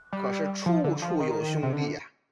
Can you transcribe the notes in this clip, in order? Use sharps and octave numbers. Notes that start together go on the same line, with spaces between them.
G3
F3
D3
F3
D#3
C3
D3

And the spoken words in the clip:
可是处处有兄弟呀。